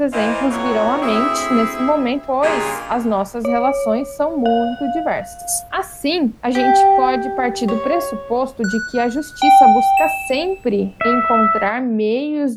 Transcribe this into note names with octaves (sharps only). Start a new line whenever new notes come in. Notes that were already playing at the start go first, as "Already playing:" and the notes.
A#2 E3 A#3 F4 C5 D#5
F2 A2 B3 F#4 A#4 C#5
D2 C4 E4 G#4 E5
G2 A#2 C#3 G#3 G4 G#4
C#5
F5
G4
C#5
F#6
G5
E7
E5